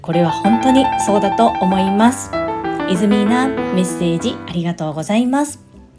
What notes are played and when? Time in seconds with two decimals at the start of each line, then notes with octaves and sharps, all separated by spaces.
0.13 E3 G5
0.29 A5
0.44 A2 G5
0.53 A5
0.61 G5
0.69 A5
0.76 A2 G5
0.84 A5
0.92 G5
1.00 A5
1.07 E3 G5
1.16 A5
1.24 G5
1.32 A5
1.38 E3 G5
1.48 A5
1.55 G5
1.63 A5
1.70 G2 G5
1.78 A5
1.87 G5
2.01 G2
2.33 E3 E5
2.48 A4
2.64 E3 G4
2.80 D4
2.95 A2 A3
3.11 B3
3.26 A2 A3
3.42 A3
3.57 E3 B3
3.89 E3
4.19 G2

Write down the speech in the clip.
これは本当にそうだと思います。泉なメッセージありがとうございます。